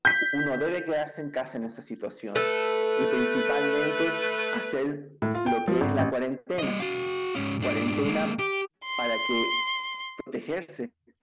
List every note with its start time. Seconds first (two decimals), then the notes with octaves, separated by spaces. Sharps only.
0.05 G6 B6
2.36 A3 A4 B4
5.22 A2
5.35 F4
5.46 G5
5.68 F3
5.81 G#1
5.98 A1
6.59 G3 D#5
6.80 F#4 F5
7.36 G#2 C#4
7.60 G#2 D4
8.05 G#3 A#3
8.39 G4
8.86 C6